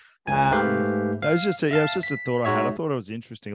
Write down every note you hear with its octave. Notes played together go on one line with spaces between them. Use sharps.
C#2 G#5
G#2 A3 G4 B4 F5 G6
F5
E5 F5 A5
B6
G#3 D#4 F#4 C#5 E5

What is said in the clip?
Um, no, it's just a, yeah, it's just a thought I had. I thought it was interesting.